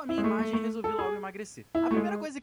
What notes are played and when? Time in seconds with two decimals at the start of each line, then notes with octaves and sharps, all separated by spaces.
0.09 E4
0.18 G#3
0.24 A3
0.39 A3
0.53 A3
0.84 A4
0.99 G#4
1.75 E4
1.91 A3
1.97 G#3